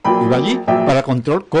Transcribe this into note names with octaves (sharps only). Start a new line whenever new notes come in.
A#1 A#2 F#3 A#3 G5 B5
A#1 A#2 F#3 E5 G5